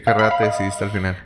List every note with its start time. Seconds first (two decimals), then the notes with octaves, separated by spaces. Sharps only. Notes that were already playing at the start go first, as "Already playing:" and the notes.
0.07 F5
0.19 B5
0.31 F5
0.43 D#5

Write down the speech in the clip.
carrera te decidiste al final?